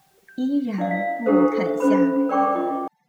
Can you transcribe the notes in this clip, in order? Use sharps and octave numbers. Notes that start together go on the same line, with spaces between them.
E4 D5 D#5 F5
D4 E4 G4 A4 A#4 C5
E5
C#4 C5 B5
A#4 D5 G5 C#6 D6
F4 D#5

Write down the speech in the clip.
依然不肯下来。